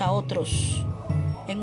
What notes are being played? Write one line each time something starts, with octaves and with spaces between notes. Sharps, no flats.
C3
E2 G2 B2 D3
F#2 D3 D#3